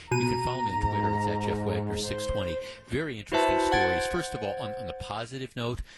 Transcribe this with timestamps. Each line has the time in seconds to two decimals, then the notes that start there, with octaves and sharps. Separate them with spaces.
0.11 B2 A#5 D#7
0.66 G#2
2.04 C5
3.32 E4 F#4 B4 C5 E5 A5
3.72 C5 F#5 G#6 A6 D7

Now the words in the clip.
You can follow me on Twitter. It's at Jeff Wagner 620. Very interesting stories. First of all, on, on the positive note,